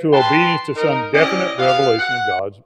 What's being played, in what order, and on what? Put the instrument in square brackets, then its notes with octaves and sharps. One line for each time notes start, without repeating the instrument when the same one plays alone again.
[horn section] B4 G5 A5 C6
D#4 A#4
C3 C#4 E4 D5 D#5
B3 G4 F5
F#5